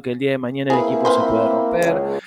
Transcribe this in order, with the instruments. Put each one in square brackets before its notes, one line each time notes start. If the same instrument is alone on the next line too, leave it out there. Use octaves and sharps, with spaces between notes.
[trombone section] A#3 C4 E4 [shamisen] G#4 B4
[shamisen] F4 B4 C5
[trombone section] C#2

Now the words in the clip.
que el día de mañana el equipo se puede romper,